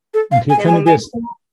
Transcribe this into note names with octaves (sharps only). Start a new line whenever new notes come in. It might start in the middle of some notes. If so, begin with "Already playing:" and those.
A4
F5
G#5
G#5
G#5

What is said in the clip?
Und hier können, wir, momento-